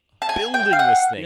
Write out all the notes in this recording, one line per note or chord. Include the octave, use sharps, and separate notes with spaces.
A5
G#5
G5
F5
F#5